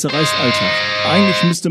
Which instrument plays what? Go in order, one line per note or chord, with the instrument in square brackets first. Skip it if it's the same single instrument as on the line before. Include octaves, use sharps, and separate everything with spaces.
[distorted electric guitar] C5 D#5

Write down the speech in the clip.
zerreißt Alltag. Eigentlich müsste